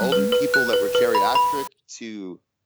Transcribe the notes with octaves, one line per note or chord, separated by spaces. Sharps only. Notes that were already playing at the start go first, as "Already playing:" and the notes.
Already playing: F#6
B4
B4
F#6
B4
B4
B5
B5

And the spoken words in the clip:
older people that were geriatric to